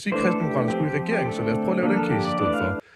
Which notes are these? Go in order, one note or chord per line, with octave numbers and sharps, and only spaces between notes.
E3 A3 D4 C5
A4
G4
F3 C4 G4
G4
G4
D3 A3 C4 A4
D3 F3 A#3 D4
A4
G4
D5
E3 A3 D4 D5
F5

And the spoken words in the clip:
sige, at Kristendemokraterne skulle i regering, så lad os prøve at lave den case i stedet for.